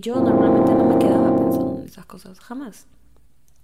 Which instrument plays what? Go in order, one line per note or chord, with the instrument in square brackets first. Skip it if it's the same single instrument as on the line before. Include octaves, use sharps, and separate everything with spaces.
[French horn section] F#2 A#2 D3 C4 E4